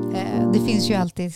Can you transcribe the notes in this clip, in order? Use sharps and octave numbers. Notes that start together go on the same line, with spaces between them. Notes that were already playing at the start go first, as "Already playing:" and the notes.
Already playing: A#2 G3 A#3 D4 F4
A#2 G3 A#3 D4 F4